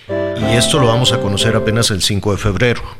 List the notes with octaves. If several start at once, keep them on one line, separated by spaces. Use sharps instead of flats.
G2 G3 E4 D5
D2 D3 C4 E5
D2 D3 G3 D5
C3 G3 C4 C5
D2 C3 A3 C5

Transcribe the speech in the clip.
y esto lo vamos a conocer apenas el 5 de febrero,